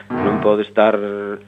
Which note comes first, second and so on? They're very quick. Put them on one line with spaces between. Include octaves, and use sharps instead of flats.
B2 D#3 F#2 D3 A3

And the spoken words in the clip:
non pode estar